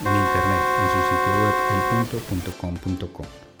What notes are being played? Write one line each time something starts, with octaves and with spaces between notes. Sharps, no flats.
F#4 C5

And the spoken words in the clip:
en internet, en su sitio web elpunto.com.co.